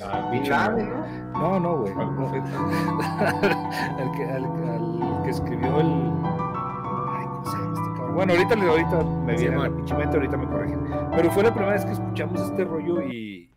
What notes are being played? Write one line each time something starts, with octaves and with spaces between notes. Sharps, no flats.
B1 B2 F#3 F#5 A5
B1 B2 F#3
C#2 C#3 F#3 A5 C#6
C#2 C#3 F#3
G1 G2 E3 B5 D6
B5 D6
A5 C#6
G5 B5
G1 G2 E3 F#5 A5
F#5 A5
G5 B5
F#5 A5
C#2 C#3 E3 G5 B5
C#2 C#3 E3
G1 F#2 C#3 E3 F#5 A5
G1 F#2 C#3 E3 F#5 A5
C#2 B2 F#3 G5 B5
B5 D6
C#6 E6
B5 D6
C#2 B2 F#3 C#6
D6
A5 C#6
A1 G2 E3 C#6 E6
B5 D6
A1 G2 E3
G5 B5
B5
E2 C#3 E3 F#5 A5
E2 C#3 E3
E1 D2 C#3 D5 F#5
E1 D2 C#3 D5
D5 F#5
B1 A2 F#3 E5 G5
G5 B5
E5 G5
D5 F#5
B1 A2 F#3
G1 G2 D3 F#3 D5
F#3 C#5